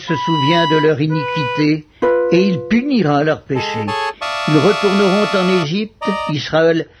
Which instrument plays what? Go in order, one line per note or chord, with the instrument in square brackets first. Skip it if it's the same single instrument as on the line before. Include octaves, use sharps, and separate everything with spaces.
[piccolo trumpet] B5
B4
[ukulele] F4 B4
[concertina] G#3 A4
G#4 A4 C#5 G#5 A5
D5 E5 F5 A5 C#6 D#6
D5 D#5 A#5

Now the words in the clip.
se souvient de leur iniquité, et il punira leur péché. Ils retourneront en Égypte, Israël